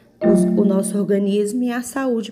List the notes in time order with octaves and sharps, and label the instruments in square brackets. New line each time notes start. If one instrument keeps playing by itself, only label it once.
[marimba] F#3 A3 F4 D#5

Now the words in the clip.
o nosso organismo e a saúde